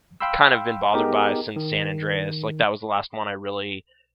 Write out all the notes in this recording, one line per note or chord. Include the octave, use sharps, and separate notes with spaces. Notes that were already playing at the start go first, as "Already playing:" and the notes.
F5 G5 B5 C6 E6
B3 D#4 G4 G#4 A#4
D#3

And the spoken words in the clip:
kind of been bothered by since San Andreas. Like that was the last one I really